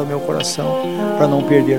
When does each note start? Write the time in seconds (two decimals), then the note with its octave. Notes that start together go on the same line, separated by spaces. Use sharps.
0.17 F3
0.61 C4
0.97 G#3
1.38 D#4